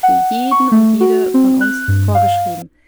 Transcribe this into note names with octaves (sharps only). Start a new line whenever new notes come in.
F#5
C#6
A3
F#4
C4
F#6
G2
F5